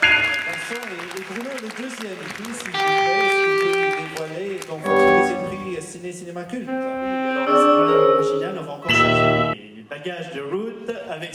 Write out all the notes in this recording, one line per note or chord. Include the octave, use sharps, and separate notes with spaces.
F#6 G#6 C7 D7 D#7 F7
G4
G2 G3 B3 C#5
C4
D4 G#4 C#6 E6
C#4 G#4 A#4 C5 C#5
D#2 A#2 E5 B6 E7 F#7